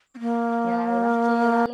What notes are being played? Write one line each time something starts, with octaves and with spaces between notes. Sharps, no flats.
C4
A#3